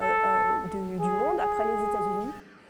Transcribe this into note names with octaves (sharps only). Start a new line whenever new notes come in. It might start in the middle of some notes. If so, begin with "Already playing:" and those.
Already playing: A4
G#4
G#4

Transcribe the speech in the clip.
du, monde après les États-Unis.